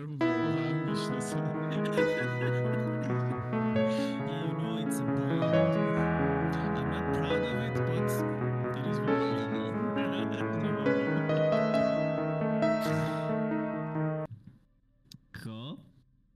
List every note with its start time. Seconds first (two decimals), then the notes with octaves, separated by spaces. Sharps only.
0.21 B3 E4
0.42 D#3
0.66 D#3
0.88 G#3
1.10 B3
1.32 D#3
1.54 D#3
1.76 G#3
1.97 D#4 B4
2.20 B2
2.42 B2
2.64 A3
2.86 D#4
3.10 B2
3.32 B2
3.53 A3
3.75 A3 C#5
3.98 C#4
4.20 C#3
4.42 E3
4.64 A3
4.86 C#4
5.08 C#3
5.30 E3
5.42 D#5
5.53 E3 C#5
5.76 G#3
5.97 E2
6.19 C#3
6.41 E3
6.64 G#3
6.86 E2
7.08 C#3
7.30 D#4 B4
7.52 B2
7.75 B2
7.97 G#3
8.19 D#4
8.41 B2
8.64 B2
8.86 G#3
9.08 C#4 A4
9.30 A2
9.52 A2
9.74 G#3
9.96 C#4
10.18 A2
10.40 A2
10.63 G#3
10.86 C#4 B4
11.07 D#3
11.29 D#3 D#5
11.52 A3 E5
11.74 C#4 E5
11.96 D#3
12.18 D#3
12.41 A3
12.62 D#4 E5
12.85 D#3
13.08 D#3
13.29 A3
13.51 D#4
13.73 D#3
13.95 D#3